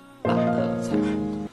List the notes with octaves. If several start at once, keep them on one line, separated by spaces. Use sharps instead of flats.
A#2 F3 A#3 C5
D#5
F5
C#5
D#2 D#3 G#3